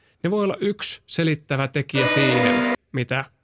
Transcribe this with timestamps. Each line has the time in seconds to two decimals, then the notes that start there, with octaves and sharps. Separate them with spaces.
1.95 D4 D#4 B4
2.31 G3 B3 A#4 B4 F5